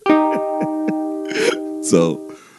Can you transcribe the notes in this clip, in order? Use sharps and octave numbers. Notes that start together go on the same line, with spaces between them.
D#4 G4